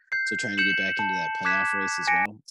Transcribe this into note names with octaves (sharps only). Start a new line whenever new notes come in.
G6 C7
G6 C#7 E7 F#7
A5
D6 F#6 G#6 B6 E7
G#5 A#6 C#7 D7